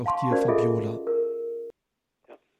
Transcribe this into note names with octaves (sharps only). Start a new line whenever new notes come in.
F5 A5 C6 C#6
C#4 F#4 A#4 C5 D5
F4 G#4 A4 D#5 E5
A#4